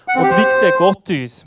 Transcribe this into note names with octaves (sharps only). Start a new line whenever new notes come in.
F#5
C4
G4
C5